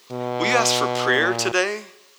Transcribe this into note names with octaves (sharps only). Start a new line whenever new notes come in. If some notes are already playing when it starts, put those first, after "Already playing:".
B2
A#2